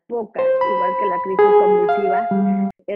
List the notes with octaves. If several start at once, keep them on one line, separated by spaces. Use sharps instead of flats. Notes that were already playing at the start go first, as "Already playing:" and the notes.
C5
B5
G#4
F5
G3